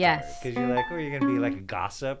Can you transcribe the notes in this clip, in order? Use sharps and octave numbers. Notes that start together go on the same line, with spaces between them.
F5
B3
A5
C#4